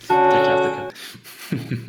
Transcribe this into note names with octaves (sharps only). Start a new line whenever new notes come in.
D3 C#4 F#4 A5